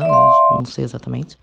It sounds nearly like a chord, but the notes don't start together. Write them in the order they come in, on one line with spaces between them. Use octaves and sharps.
E5 D5 C6 F5